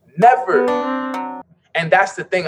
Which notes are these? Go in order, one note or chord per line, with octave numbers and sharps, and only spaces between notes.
F#3
B3
D4
C4
F#3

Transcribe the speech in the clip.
Never. And that's the thing.